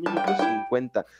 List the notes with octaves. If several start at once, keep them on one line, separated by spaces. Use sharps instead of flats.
G3 A5
G5
G3 F#5
E4 G5